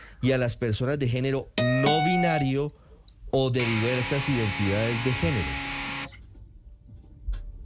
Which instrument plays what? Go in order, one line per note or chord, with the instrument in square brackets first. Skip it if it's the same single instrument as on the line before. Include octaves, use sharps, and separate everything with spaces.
[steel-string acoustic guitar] D#5
F#5
[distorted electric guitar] C#3 F3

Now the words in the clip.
y a las personas de género no binario o de diversas identidades de género.